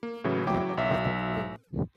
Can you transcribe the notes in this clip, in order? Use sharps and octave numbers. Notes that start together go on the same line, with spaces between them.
A#3
A2 C#3 E3 F#3
F#3 E4 G5 D6
B1 E5